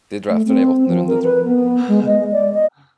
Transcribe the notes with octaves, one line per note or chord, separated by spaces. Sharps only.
A3
C4
F3
A#4
B4
B3
G#3
D#5
D5
D#5